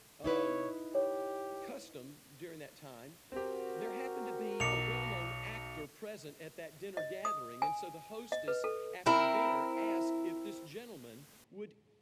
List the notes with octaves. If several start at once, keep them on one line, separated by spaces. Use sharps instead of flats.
D#4 E4 B4 C#5
G4 C#5
C4 F#4 G4 A#4
B1 D#5 D6 C#7 F7
D#5
D#6
G#5
D#5
B4
A4
C4 E4 A#4